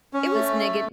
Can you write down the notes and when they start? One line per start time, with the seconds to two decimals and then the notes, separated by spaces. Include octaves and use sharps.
0.13 C#4
0.35 A3